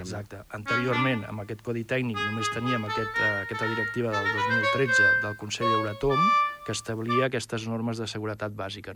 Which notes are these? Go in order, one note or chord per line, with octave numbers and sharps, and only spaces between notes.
C#4
D4
G#4
G#4
G#4
A4
A#4
A4
A#4
A4
A#4
B4
C5
C#5
C5
C#5
D5
D5